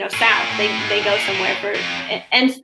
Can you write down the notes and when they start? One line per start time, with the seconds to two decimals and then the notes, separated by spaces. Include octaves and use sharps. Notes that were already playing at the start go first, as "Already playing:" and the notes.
0.14 A2
0.21 A#2
0.49 A2
0.80 G#2
1.01 B2
1.09 A#2
1.31 A#2
1.75 F2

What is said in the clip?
know south. They they go somewhere for and